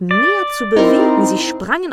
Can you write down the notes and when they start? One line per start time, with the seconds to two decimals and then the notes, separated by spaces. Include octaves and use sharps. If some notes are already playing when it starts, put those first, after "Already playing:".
0.11 D5
0.76 C4 D#4 E4 A#4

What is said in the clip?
mehr zu bewegen, sie sprangen